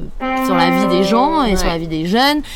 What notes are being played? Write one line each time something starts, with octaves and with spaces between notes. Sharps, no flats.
C4
C4
G3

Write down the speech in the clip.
sur la vie des gens et Ouais. sur la vie des jeunes.